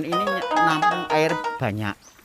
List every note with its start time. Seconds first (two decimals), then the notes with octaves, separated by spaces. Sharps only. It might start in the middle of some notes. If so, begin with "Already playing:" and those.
0.12 B3 D#5
0.27 F3 C#5
0.42 B4
0.51 D#4
0.56 G#4
0.70 D#3 F#4
0.82 G#4
0.91 D#3 F#4
1.10 D#3 A#4
1.29 D#4 B4
1.44 A#4